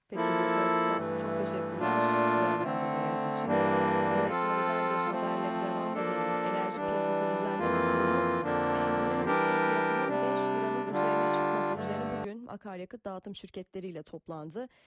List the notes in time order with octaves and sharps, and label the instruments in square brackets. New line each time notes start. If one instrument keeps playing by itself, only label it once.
[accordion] F3 A#3 E4 A4
G2 E3 A3
A#2 A3 D4 F4
D3 A3 C4
G2 E3 G3 A#3 D4
F3 C4 F4 A4
F3 A3 C4
F3 A#3 D4 A4
E3 G3 D4
F2 E3 A#3 F4
F2 D3 F3 A#3 D4
E3 G3 D4 G4 A#4
C3 G3 D4
D3 G3 D4 F4
G2 D3 A3